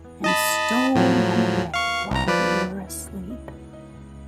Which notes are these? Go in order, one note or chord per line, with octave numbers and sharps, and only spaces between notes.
D#5 A5 B5
A2 F3 F#3
F5 C#6
C2 A#5
F3 B4 D5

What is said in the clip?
and stole him away while we were asleep.